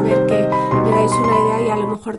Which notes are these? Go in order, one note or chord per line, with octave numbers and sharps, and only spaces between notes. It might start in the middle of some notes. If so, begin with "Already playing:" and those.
Already playing: C3 D#3 G3
C5
D#5
B5
B2 G3 B3 D#4 C6
B5
C6
C6
B5